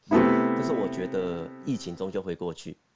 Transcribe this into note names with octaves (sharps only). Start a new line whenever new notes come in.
C3 A3 B3 E4